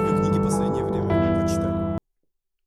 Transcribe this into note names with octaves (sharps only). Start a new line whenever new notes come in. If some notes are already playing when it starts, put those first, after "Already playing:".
Already playing: A1 G2 A4
G1
G1
E3
G2
G1
E2 E4